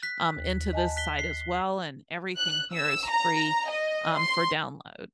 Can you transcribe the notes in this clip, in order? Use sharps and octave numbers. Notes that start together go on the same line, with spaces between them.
F#6 B6
D#2
D#5 G#5 A5
F#6 B6 G7
C7
F#6
E6
A#5
D#5
C6